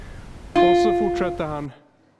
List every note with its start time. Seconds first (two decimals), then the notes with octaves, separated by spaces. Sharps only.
0.55 F4